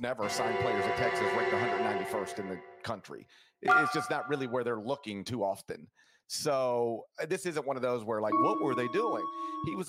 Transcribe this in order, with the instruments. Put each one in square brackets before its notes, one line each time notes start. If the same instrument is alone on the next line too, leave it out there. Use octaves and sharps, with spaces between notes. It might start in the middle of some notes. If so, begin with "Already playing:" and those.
[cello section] F#4 G4 A4 B4 C#5 F5
[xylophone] F#5 D6 F6
[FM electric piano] D#4 E4 C#6